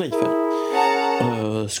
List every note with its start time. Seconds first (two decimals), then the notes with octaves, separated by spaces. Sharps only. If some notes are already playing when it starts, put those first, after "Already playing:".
0.12 E4 G#4 A#4
0.72 C#4 F#5 A5 A#5